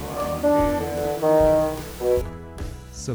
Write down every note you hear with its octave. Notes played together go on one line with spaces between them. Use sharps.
D5
D4
D3
D#3
B2